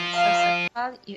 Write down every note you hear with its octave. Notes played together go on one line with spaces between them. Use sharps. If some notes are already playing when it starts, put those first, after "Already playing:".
Already playing: F3
F5